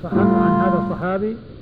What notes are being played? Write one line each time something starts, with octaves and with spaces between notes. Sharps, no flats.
A2 G3 F4